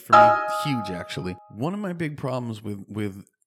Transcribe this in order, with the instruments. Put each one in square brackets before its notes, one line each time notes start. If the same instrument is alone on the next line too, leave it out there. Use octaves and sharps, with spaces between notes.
[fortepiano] D#5 G#5 E6 F6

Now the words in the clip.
for me, huge actually. One of my big problems with, with,